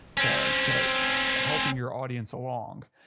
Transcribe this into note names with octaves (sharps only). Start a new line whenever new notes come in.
C4 C#4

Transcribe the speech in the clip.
to, to helping your audience along